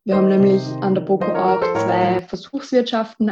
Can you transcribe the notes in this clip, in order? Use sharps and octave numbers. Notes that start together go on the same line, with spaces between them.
D#3 C5 D#5
C3
D#3
D#3
F3 C5 D#5
A#4 C#5
F3 A#4
A4 C5
A2 A#4 C#5
F3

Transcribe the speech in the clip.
Wir haben nämlich an der BOKO auch zwei Versuchswirtschaften.